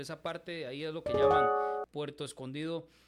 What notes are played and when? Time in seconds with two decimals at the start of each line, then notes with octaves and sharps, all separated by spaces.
1.06 D5
1.14 G#4
1.22 C#5
1.31 F#5